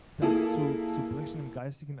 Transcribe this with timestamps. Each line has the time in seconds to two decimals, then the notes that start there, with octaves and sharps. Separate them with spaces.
0.22 A#3 E4 G#4 A4